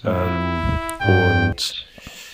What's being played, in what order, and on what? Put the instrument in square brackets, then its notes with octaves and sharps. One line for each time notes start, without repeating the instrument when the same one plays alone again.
[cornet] E4
[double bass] G2 [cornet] G5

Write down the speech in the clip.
Ähm, und